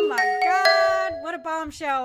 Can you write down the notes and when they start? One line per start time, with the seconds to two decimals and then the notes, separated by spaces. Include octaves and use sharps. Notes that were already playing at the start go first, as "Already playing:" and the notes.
Already playing: G#4
0.18 F#5 A#6
0.42 F#5
0.65 E5 G#6